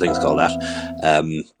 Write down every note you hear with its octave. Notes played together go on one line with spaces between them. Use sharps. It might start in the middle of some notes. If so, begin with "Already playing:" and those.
E2 B3 C4 E5 F5